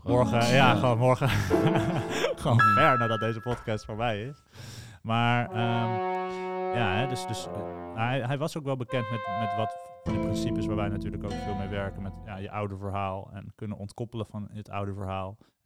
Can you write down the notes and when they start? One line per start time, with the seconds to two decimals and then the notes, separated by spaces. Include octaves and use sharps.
0.09 C#4
0.20 A3
0.34 C#5
0.47 F3
0.66 D#4
1.50 E3 G3 A3 E4 F4 A4
2.59 E6 G#6
5.47 F#3
7.39 F2
8.90 C5
9.25 F5
10.06 F1 E3 A3 C4 E4
11.28 F3 B3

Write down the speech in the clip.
gewoon. Morgen, ja, gewoon morgen. gewoon Mhm. ver nadat deze podcast voorbij is. Maar ehm, ja, hè, dus, dus eh, hij, hij was ook wel bekend met, met wat die principes waar wij natuurlijk ook veel mee werken. Met ja, je oude verhaal en kunnen ontkoppelen van het oude verhaal.